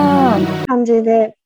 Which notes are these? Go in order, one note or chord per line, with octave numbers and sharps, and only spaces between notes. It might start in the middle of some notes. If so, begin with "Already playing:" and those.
Already playing: G2 D#3 F#3 E4 F#4
D#4